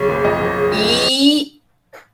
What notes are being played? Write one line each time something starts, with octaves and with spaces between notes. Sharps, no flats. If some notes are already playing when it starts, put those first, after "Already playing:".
Already playing: B1 C#3 C#5
F#1
F2 D#5
F#1
C#3
F2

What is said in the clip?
E